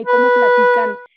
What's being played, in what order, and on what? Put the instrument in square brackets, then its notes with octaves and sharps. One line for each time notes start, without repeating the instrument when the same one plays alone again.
[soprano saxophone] B4